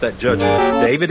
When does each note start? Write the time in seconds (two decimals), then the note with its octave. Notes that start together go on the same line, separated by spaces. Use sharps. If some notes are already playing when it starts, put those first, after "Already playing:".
0.28 G2
0.40 A#3 D4 G#4 G#5
0.58 F#3 A#3 G4 C#5 E6
0.72 C#4 A4 F5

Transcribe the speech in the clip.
that judgment. David